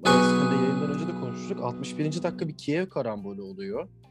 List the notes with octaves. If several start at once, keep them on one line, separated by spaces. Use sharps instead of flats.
B1 G#4 B4 G#5 C#6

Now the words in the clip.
E, senle yayından önce de konuşmuştuk. 61. dakika bir Kiev karambolü oluyor.